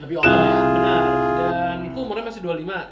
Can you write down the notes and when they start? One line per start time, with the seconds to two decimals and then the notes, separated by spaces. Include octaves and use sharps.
0.23 C2 F4 G#4 F#6 E7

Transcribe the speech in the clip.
lebih open Eh, ya. Benar. Oke. Dan aku umurnya masih 25.